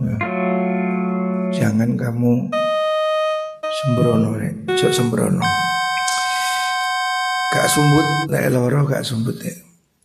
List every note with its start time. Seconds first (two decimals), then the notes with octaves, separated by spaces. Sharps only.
0.21 F#3 A3 F4
2.53 D#5
3.64 D#5
4.69 F#4
5.42 F#5 C6 G6